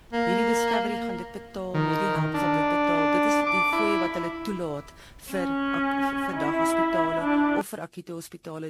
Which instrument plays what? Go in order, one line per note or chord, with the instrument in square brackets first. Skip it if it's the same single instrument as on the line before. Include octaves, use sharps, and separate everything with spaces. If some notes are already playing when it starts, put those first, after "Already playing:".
[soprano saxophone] A#3
[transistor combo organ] D#3
D4
D4
D6
E4
[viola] C#4
E4
D4